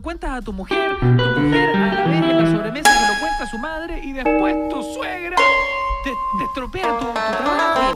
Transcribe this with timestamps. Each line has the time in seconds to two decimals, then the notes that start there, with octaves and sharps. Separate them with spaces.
0.71 G4
1.02 B2
1.19 B4
1.37 D3
1.52 A#4
1.74 G3
1.92 G4
2.05 E3
2.22 E4
2.39 E3
2.85 G#5
4.25 D#4 A#4 D5 G#5 C#7 E7
5.37 C#5 C6
6.83 A#3
7.01 A#3
7.16 A3
7.33 F#3
7.46 D4
7.59 E4
7.76 C4